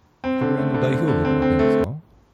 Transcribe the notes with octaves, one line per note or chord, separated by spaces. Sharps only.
C4
D3
A3
D3
C4
D3
C4
C4
A3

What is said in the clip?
国連の代表部とか出るんですか？